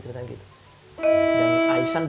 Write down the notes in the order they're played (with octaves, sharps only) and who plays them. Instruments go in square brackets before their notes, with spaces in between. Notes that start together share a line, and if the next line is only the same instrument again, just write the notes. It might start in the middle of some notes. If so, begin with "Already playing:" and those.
[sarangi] E4 [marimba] D#5